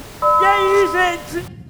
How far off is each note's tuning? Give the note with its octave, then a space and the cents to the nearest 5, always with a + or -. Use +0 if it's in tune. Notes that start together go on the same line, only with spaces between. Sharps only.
D5 +25 B5 +35 E6 -35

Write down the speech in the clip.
E aí, gente?